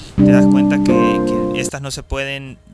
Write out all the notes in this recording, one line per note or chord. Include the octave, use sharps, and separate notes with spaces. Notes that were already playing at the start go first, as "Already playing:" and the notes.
C3 G3 D4
A#3 F4 C5